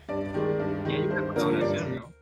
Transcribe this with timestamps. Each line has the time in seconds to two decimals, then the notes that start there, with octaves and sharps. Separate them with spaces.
0.09 G2 D5
0.34 D#3 G#3
0.60 G2
0.85 D#3 G#3
1.10 G2 C5
1.36 D3 F3 A#3 A#4
1.61 G2 D5